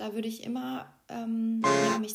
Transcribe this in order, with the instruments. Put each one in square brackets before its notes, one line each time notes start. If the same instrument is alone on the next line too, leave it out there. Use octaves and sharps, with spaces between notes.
[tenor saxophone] C#3 [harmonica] F3 G#3 A3 [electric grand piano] C6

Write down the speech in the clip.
da würde ich immer ähm, ja, mich